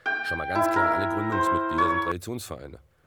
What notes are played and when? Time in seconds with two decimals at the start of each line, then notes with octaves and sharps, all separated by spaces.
0.06 G5
0.55 E4
0.76 A#4
1.32 C5
1.78 C#5